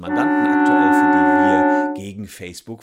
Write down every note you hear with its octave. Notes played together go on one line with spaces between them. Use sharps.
F#3 C#4 D4